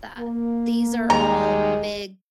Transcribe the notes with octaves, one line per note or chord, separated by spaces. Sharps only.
A#3
D#2 G3 G#3 A#5